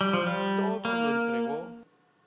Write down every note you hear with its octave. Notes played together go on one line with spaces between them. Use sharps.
G3
F3
G3
A#3